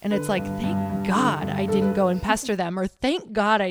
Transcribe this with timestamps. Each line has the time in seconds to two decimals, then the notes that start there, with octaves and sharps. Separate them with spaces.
0.10 D3 B4
0.37 G2
0.64 G2
0.90 G2
1.15 D3
1.42 G2
1.68 G2 A4
1.81 B4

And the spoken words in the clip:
And it's like, thank God I didn't go and pester them, or thank God I